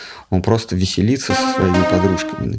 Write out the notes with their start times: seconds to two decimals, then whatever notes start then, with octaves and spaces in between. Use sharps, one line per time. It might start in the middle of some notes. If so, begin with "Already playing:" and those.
1.30 C4
1.74 D#4